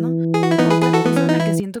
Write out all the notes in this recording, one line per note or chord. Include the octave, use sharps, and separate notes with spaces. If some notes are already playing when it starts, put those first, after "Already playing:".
Already playing: E3
G#4
F#4
E4
E3 B3 D#4
G#4 B4
G#4 B4
F#4 A4
E3 B3
C#4
D#4
E4